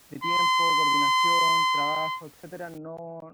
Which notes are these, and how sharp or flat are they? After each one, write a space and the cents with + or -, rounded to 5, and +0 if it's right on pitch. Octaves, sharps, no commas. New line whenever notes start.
C6 -25